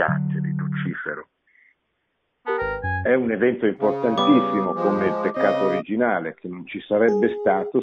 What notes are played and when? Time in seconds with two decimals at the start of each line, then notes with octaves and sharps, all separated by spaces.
0.08 D3 F#3
2.46 B3 G4 A#4 A5
2.58 G#1 A#4 B4 G5
2.83 F#2 G#5
3.79 C#3
4.18 G3 B3 D6
4.75 F3 G#3
5.36 C#3 C4 D#5
7.08 G#4